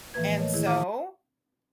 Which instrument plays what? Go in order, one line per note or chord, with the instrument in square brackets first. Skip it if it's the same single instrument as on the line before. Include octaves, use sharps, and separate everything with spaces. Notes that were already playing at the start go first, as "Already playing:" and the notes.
[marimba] A2 E3 F3 A#3 B4 G#6
A3 A#4 C#5 D#5
D#3 E4 G#4
E5 A#5 D6 F6